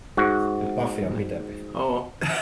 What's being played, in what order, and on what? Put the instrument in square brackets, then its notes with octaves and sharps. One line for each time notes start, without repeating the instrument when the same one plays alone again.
[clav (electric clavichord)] G#2 F#4